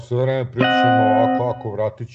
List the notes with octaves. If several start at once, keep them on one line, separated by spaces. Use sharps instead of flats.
C4 D#5 F#5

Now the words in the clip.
sve vreme pričamo, ako, ako vratit